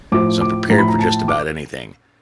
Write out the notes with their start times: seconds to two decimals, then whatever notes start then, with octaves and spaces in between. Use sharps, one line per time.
0.12 A2 F3 D6
0.41 D6
0.70 A2 F3 A#5
0.79 B5
0.88 A#5
0.99 A5
1.28 D6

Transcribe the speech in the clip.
So I'm prepared for just about anything.